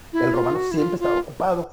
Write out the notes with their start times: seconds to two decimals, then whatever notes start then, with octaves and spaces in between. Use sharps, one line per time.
0.13 E4
0.34 F4
0.55 F#4
0.71 E4
0.77 F4
0.99 F4